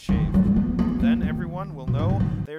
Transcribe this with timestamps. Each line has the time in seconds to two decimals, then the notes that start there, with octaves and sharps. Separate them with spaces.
0.09 E3
0.12 D#3
0.34 F#3
0.46 G#3
0.56 B3
0.79 B3
1.00 A#3
1.23 D#3
1.88 B2
1.99 G#2
2.09 B2
2.20 D#3